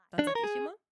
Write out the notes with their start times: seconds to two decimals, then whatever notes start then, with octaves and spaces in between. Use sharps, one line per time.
0.19 D4
0.27 C#5
0.35 A#4
0.44 G#4